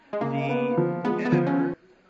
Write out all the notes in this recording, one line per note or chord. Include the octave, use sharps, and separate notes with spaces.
G#3
C#3 A#3
B3
F3
G#3 B3
B3
F3
C#4